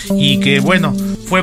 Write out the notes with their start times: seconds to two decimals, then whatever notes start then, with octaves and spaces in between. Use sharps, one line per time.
0.10 G3